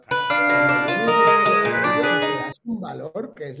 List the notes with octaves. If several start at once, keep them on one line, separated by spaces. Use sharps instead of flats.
B4
D4 F5
B2
D4
F4
A#4 D#5
G#3
G#3
A#2
B4
D4 D5
G#4 B4
D#4